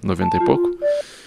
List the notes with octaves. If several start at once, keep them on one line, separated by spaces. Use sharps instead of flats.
A5
F4
D5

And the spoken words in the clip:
90 e pouco.